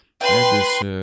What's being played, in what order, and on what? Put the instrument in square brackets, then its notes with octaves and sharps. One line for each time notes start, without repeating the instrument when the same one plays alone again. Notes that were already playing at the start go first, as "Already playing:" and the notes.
[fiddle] B4 C6 [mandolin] G5